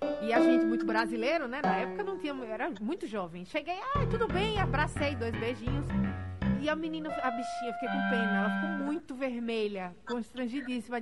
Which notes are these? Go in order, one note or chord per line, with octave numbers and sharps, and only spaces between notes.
D4
E4
F#3
E1
F#3
A1
E1
F#2
G#2
F1
C2
F#2
C2
E5 F5
G3 G5 F#6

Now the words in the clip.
E a gente, muito brasileiro, né? Na época não tinha. Era muito jovem. Cheguei, ah, tudo bem, abracei, dois beijinhos. E a menina, a bichinha, fiquei com pena. Ela ficou muito vermelha, constrangidíssima.